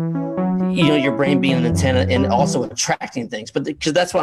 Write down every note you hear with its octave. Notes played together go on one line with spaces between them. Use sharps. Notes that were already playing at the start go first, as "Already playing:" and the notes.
Already playing: E3
C#4
F#3
F#3
E4
C#4
F#3
E3
F#2
F#2
G3
E3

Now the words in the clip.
you know your brain being an antenna and also attracting things but because that's what